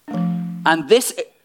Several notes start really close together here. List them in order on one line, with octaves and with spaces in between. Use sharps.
D4 A3 F3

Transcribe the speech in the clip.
And this,